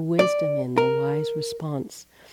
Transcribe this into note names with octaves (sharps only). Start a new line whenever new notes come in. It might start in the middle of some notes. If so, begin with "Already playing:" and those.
D5
A#4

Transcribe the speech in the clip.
wisdom in, the wise response.